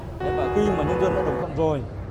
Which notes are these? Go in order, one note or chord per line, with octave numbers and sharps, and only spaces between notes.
E1 F#4
D#3 G#4
A3 G#4
E2 B4
E1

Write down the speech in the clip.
thế và khi mà nhân dân đã đồng thuận rồi